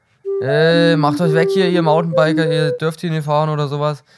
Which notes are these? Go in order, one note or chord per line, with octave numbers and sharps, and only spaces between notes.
G4
E5
D4
G4
E4
G#4
C5
D#4
B4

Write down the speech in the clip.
äh, macht euch weg hier, ihr Mountainbiker, ihr dürft hier nicht fahren oder sowas.